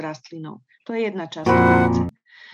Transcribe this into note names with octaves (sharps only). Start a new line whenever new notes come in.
F2 A#2 E4 F#4 C5 F#5 B5